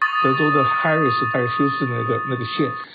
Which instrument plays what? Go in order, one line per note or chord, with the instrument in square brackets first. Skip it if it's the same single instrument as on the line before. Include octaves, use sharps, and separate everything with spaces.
[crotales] C#6 D#6 A6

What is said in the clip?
德州的 Harris 在休斯那个那个县，